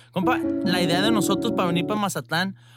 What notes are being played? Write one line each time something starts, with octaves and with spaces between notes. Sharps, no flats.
E4
C#4
F#3
D3
E4
C#4
F#3
D3